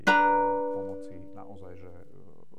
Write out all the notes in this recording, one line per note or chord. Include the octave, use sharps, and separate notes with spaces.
D4 B4 A#5